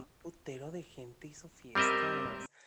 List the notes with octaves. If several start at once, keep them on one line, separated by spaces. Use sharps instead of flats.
G3 C4 A#4 D#5 E5